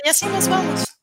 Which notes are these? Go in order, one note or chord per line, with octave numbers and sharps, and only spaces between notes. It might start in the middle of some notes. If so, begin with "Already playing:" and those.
A2 F3 G#3 C4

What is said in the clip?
Y así nos vamos.